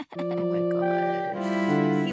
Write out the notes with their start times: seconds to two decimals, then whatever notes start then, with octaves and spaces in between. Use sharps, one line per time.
0.16 F3 D5
0.82 G4 G5
1.34 G3 E4 F4 C5
1.69 D3 F#5